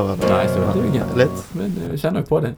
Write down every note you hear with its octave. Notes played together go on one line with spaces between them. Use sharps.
F#2 B2 F#3 A#3 C5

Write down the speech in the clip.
av? Nei, ikke veldig uggen. Nei, Litt? Men jeg kjenner jo på det.